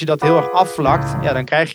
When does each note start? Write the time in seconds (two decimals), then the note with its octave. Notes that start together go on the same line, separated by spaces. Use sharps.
0.21 F4 G#4 B4 F#5 B5 D6
0.86 C#2 A2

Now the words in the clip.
je dat heel erg afvlakt, ja. dan krijg